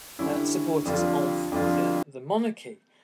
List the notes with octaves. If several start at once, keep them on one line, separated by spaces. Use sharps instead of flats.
D3 G3 C#4 E4
F2 D3 G3 D4 F4
F2 D3 G3 D4 F4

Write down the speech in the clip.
uh, supporters of the, the monarchy.